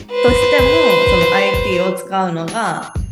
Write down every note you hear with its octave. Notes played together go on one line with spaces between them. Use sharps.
B4 C5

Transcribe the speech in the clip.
としてもその IT を使うのが、